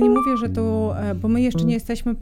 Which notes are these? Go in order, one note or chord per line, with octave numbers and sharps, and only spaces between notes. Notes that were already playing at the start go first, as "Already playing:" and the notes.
G#4
D6
F#2
E3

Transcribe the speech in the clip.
nie mówię, że to, e, bo my jeszcze nie jesteśmy,